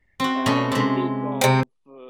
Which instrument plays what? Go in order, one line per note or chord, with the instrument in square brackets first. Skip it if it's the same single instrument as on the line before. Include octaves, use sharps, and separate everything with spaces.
[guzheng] C4 F#4
B2 A3 C#4
C3 G#3
[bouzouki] C3 C4